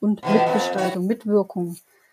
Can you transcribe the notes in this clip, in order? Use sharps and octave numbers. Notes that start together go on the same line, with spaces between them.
B2 E3 F3
F2 B3
E4 F#4 C#5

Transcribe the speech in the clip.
und Mitgestaltung, Mitwirkung